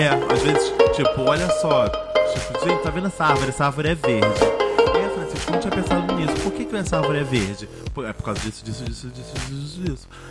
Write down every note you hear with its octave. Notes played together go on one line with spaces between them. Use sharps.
F4 G#4
C5
G4 A#4
G#4
G4 A#4
A#4 C#5
D#5
D#5
D#5
D#5
D#5
C5 D#5
C5
C#5
G#4 C5
G#4 C5
A#4 C#5
C5 D#5
A#4 C#5
G#4 C5
A#4
C5
G4 A#4
D#4
A#3 C#4
D#4 G4
C#4 F4
C4 D#4
D#4 G4
C#5
G#4 C5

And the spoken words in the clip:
É, às vezes, tipo, olha só, tipo, gente, tá vendo essa árvore? Essa árvore é verde. É, Francisco, eu não tinha pensado nisso. Por que, que essa árvore é verde? Pô, é por causa disso, disso, disso, disso, disso, disso.